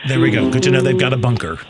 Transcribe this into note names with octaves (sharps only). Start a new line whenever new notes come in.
E3
G#2
C3
C3
F#3